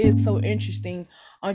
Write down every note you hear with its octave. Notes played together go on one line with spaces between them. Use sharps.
G#2 A#3 C#4